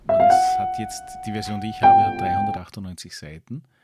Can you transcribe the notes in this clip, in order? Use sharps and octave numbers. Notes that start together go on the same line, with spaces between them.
E5
F5
F#5
G5